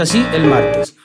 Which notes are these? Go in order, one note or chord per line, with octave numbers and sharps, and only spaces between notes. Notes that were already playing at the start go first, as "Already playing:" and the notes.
A#1
G#4 D5